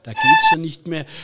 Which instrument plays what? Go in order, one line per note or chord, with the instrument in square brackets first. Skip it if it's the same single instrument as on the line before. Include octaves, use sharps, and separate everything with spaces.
[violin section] A5